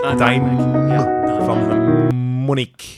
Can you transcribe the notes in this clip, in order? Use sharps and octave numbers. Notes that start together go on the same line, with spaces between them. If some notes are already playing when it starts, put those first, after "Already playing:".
Already playing: B4
B2
F#4
B2
D#4
D#4
F#4
F#4
D#4
F#3
E4
E4
D#3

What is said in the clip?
Ah, ah, Dime Dimebag. Ja, Dime. van Monique.